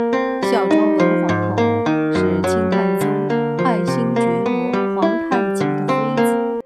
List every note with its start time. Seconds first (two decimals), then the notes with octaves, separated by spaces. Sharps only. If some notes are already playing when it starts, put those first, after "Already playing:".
Already playing: A#3
0.13 C4
0.43 G3
0.71 D#4
1.00 F3
1.29 G#2
1.58 A#3
1.86 D#3
2.15 F#2
2.44 F#3
2.72 G3
3.01 D3
3.30 A#3
3.59 F3
3.87 C3
4.16 A#3
4.46 B3
4.73 G3
5.02 E4
5.32 G3
5.60 D3
5.89 C4
6.17 A#3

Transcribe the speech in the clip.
孝庄文皇后是清太宗爱新觉罗皇太极的妃子，